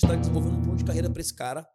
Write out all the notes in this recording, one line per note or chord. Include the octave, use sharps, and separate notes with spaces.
E2 A#2 D#3 E3